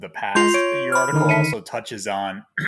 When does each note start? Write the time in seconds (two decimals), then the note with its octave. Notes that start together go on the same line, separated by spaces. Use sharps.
0.35 G#3 F4 C6 G6
0.54 C#5 D7
0.92 B5 F6
1.13 D3 D#3 D#4
1.29 B6 C#7 D#7